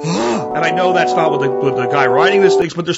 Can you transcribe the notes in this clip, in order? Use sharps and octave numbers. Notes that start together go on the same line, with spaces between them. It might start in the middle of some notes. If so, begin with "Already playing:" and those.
Already playing: D3 D4
A3
B2
F#3
B2
B2
G3
F#4
F#4
B3
C3
C3
D4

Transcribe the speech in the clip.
and I know that's not what the, what the guy writing this thinks, but there's